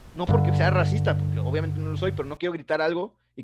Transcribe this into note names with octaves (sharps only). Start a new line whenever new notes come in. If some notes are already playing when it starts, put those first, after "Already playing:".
G2 D3